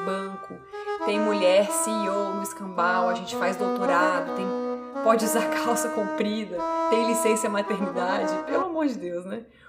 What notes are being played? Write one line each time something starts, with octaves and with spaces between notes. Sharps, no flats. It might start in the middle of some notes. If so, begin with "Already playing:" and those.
Already playing: G4
G#4
G#4
E4
D#4
E4
A#3
B3
B3
B3
C#4
D#4
C#4
B3
C#4
D#4
E4
G4
C#4
B3
C#4
D#4
C#4